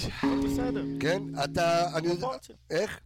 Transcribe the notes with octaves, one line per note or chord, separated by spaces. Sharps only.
D#2 A#2 C#4 G#4 A#5 B5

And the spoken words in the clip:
הכל בסדר. כן? אתה... פרופורציה. איך?